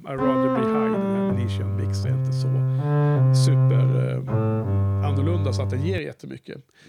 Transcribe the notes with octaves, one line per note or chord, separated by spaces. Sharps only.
C4
A3
G3
G2
C3
D3
C3
A2
G2